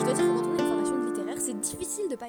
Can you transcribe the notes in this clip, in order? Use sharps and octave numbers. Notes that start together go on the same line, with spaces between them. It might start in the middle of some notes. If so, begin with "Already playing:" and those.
Already playing: D3 F3 A3 G4
F4
D4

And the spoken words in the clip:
je dois dire que quand on a une formation de littéraire, c'est difficile de pas